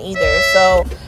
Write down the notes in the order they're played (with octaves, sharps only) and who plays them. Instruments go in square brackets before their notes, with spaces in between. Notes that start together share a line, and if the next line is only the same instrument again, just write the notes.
[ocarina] C#5 [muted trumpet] E5